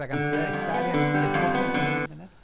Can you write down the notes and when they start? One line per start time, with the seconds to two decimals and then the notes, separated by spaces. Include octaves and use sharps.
0.13 D3
0.33 G3
0.53 F2
0.74 B3
0.94 D3
1.14 G3
1.34 F2
1.54 B3
1.74 D3